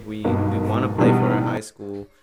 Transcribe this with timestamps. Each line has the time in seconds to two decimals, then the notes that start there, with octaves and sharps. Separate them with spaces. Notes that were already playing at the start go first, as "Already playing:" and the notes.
0.25 B1 G2 B2 A#3
0.62 G#2
0.98 A#1 G#2 B2 E3 G3 B3